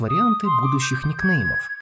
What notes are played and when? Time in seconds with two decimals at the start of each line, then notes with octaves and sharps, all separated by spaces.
0.08 D#6
0.45 C6
0.63 D6
0.82 G6
1.18 G#6